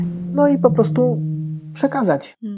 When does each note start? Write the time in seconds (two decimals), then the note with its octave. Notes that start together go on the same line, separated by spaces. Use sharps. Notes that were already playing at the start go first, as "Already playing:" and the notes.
Already playing: F3
0.69 D#3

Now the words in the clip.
no i po prostu przekazać.